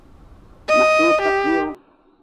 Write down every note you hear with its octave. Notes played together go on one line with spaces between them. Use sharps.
D#5
G4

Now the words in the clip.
محذوف تقديره.